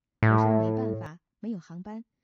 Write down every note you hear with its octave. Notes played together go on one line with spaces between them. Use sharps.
A2